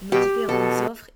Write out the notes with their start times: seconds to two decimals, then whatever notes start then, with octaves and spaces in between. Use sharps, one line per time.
0.12 B2 G4
0.48 B2 A4